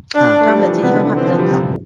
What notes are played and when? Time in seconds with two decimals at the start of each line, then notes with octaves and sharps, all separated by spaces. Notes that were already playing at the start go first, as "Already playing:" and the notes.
0.14 D4
0.41 A3
0.48 G3
0.59 F3
0.71 E3
0.82 C3 B3
0.94 D3
1.05 D3
1.16 E3 C4
1.28 F3
1.39 G3
1.50 C3